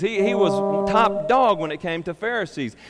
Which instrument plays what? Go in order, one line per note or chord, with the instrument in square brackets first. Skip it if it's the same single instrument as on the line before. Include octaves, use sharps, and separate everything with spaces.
[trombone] G3 [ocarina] D#5